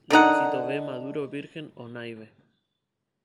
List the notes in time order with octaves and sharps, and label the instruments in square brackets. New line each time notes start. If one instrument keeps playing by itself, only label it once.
[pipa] D3 D#3 D#4 F#5